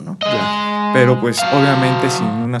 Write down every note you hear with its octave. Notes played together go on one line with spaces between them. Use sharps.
G#3 D#5
F#3 F5